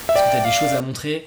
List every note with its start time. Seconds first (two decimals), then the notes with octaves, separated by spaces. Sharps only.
0.09 E5
0.16 D5 G5
0.45 F5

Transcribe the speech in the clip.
Est-ce que tu as des choses à montrer?